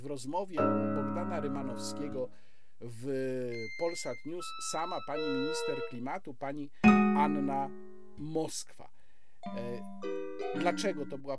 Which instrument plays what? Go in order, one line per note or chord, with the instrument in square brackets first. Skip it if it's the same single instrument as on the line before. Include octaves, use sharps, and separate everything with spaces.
[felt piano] G#2 C#4 D#5 E6
[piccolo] C7
E6
[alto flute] A#4 [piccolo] E5
[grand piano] G#3 D#7 [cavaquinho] F#4 D#6
[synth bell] G3 F5
D#4 G4 B4 D6
G4 G#4 B4 F5 F#5
F#3 D4 D#4 F6 G6 B6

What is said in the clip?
w rozmowie u Bogdana Rymanowskiego w Polsat News sama pani minister klimatu, pani Anna Moskwa. E, dlaczego to była